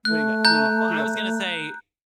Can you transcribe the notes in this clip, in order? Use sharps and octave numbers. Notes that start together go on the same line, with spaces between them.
A3 F#6
A#5 F#6 G6